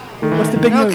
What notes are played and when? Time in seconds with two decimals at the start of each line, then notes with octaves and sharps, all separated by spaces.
0.22 D#3 A3
0.32 E3
0.42 D#3
0.56 D#3 E3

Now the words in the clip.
What's the big No news?